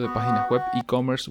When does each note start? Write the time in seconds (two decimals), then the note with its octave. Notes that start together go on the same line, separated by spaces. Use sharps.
0.02 B3 F#4
0.25 F#4
0.49 F#4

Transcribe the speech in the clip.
de páginas web, e-commerce,